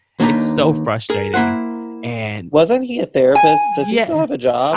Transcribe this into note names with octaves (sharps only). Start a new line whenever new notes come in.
D#2 A#3 D4 D#4 B4 A#5
G#4 A#4
A#3 E4 C5 F#5
G#5